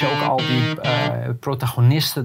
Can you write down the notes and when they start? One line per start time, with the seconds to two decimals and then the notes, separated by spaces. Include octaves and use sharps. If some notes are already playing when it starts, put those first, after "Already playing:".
Already playing: D3
0.39 D#3
0.84 D3